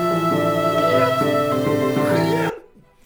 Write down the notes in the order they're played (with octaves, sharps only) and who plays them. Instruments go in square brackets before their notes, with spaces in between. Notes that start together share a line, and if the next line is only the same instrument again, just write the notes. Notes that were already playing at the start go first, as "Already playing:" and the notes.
Already playing: [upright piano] F3 [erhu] E5
[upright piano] E3
D3
C3
D3
[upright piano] C3 [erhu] C5
[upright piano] D3
C3
D3
[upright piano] E3 [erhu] A#4